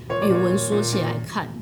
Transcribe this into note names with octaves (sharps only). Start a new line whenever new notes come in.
A#2 C#5
D5
A#2 C#5
A#2
A#2
A#2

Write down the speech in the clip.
语文书起来看。